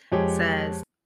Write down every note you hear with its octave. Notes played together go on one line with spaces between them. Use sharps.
F2 G#3 G4 C#5 D6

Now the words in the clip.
says,